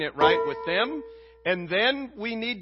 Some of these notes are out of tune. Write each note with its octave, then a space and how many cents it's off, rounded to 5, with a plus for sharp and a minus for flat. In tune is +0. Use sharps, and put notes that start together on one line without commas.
A#4 -40 B5 +0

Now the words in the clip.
it right with them. And then we need